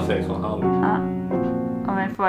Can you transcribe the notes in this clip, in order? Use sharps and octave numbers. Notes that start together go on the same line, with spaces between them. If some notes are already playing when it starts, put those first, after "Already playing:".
Already playing: F2 D#3 F#3
C3 F#3 C#4 F#4
A#2 F3 C4 F#4 C5